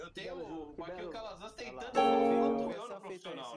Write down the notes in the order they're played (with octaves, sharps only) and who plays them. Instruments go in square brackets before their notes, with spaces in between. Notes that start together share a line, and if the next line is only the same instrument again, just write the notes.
[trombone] C#3 [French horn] A#3 [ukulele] A4 C#5 G5